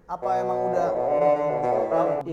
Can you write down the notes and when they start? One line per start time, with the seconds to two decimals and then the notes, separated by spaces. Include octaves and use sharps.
0.22 B2
0.73 F#2
0.84 A2
0.95 B2
1.07 D3
1.21 D3
1.35 D3
1.50 B2
1.63 B2
1.72 A2
1.92 E3
2.03 D3